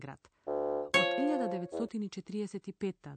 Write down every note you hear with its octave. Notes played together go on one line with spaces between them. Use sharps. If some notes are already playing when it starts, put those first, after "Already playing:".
D2
F3 C#5
E2